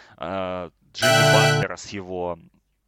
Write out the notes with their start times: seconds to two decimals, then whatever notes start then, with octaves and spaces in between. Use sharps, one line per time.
1.02 A#2 D3 E5 G5 F#6